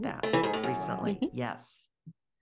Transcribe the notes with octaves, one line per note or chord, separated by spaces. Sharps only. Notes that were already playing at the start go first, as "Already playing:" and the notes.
A3
E3
G#2
A2
F#2